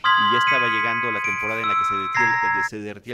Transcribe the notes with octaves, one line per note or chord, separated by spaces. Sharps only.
C6 D#6 F6 G#6 B6 F#7
B6 C#7 D#7
D7
E6
A#5 G#6 A#6 C7